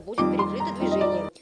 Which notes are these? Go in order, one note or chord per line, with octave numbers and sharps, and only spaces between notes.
F2 D#3 G3 D6
C6
A#5
F2 D#3 G3
D#5
D5